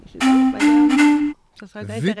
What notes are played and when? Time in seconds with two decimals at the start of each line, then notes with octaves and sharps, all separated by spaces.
0.21 C4
0.60 D4
0.90 C4
0.98 D4